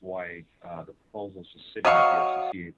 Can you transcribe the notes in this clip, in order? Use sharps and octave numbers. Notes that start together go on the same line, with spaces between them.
F#3 D#5 F5 C#6